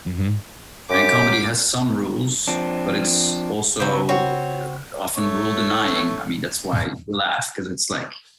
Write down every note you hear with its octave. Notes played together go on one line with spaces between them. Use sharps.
F#2 G4 D6
F3 C4 D4
C#3 F#3 C4 B4
C4 F#4 C#5
A3 C#5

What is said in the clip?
Mm-hmm. And comedy has some rules, but it's also often rule denying. I mean, that's why we laugh because it's like